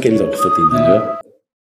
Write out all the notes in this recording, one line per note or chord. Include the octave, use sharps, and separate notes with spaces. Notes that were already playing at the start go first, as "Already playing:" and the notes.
C#5
D#6
E5